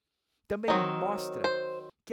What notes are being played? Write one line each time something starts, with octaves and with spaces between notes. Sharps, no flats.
D#3 F#3 C4 D#4
C5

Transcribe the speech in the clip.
Também mostra que